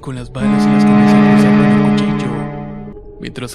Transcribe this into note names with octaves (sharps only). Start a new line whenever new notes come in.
D3 G#3